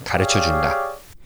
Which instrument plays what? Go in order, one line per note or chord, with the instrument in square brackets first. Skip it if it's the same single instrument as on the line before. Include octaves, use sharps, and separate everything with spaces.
[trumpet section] G4 G#4 C#5 D5 F5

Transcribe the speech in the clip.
가르쳐 준다.